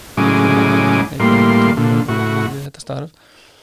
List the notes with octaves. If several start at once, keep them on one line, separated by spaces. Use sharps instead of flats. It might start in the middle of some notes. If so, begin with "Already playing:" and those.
A2 C#3 F#3 G#3 G#5 D6
A2 G3 A#3 C6
A#2 D3
A2 F#4